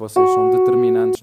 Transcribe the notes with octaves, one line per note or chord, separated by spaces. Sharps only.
F#4